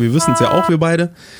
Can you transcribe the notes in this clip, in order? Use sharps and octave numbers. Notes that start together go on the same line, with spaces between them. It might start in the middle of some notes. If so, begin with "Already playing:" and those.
E4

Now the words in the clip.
Wir wissen es ja auch, wir beide.